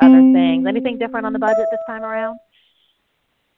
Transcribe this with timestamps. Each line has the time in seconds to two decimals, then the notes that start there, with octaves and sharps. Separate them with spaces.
0.02 C4
1.48 E5